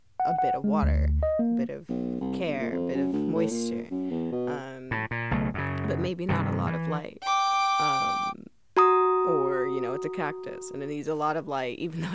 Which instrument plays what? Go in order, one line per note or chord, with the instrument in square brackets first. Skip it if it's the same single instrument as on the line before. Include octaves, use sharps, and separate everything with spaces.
[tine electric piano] F#5
F#5
G#3
D2
D#5
A#3
[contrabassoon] B1
C2
G1
A#2
F2
F#2
D2
A2
A#2
F#2
E2
B2
[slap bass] A2
A#2
B1 C#3 A3
F#2 C#3
G2 C3 D#3
E3
[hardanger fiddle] G5 D6
[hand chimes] F#4 A#5 D#6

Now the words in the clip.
a bit of water, a bit of care, a bit of moisture, um, but maybe not a lot of light. Um, or, you know, it's a cactus and it needs a lot of light, even though